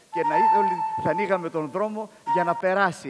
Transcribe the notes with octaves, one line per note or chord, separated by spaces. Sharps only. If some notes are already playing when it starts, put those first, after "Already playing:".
A5
A#5
A5
A#5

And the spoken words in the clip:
και να όλοι θα ανοίγαμε τον δρόμο για να περάσει,